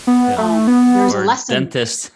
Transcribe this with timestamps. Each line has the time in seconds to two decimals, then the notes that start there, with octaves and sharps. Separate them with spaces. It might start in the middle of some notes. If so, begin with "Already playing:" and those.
0.07 B3
0.38 A3
0.68 B3